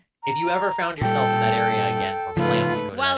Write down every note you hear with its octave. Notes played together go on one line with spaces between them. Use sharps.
A#5
A#2 G3 A4 G5
G#2 C#3 F3 A3 F4 B4